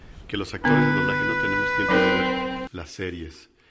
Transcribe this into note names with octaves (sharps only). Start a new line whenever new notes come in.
D3 B3 D4 B4
F#3 C4 D#4 A#4